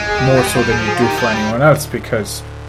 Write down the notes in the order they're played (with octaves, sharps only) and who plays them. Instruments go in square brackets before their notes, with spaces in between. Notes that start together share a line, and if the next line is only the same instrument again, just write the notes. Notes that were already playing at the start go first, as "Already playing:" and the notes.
Already playing: [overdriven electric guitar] G#3
[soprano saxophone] G#4
G4
F4
[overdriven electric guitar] B3 [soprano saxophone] G4
[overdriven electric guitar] G#3
[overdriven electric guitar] G3 [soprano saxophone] F4
[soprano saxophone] G#4
[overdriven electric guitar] F3
[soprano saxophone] G#4
F4
[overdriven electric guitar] D#3 [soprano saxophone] G4
[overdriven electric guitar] F3
G3